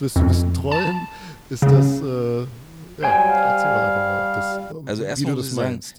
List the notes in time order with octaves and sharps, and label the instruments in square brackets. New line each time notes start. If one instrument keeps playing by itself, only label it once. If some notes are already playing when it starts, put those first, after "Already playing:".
[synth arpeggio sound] F2
A5
C#3
[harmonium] F#3 G3 [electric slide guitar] C5 G5 G#5
[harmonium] G3 F5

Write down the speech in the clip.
Willst du ein bisschen trollen? Ist das, äh, ja, erzähl doch einfach mal, das, Also wie erstmal du das ich sagen, meinst.